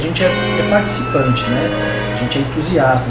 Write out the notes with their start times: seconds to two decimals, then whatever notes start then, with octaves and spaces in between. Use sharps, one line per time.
0.19 G#3 F#4 C5 F#5 G5
0.71 E6
1.05 D3
1.38 G#2 D#4 B4
1.70 C#5
2.13 F#5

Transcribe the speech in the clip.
gente é, é participante, né? A gente é entusiasta,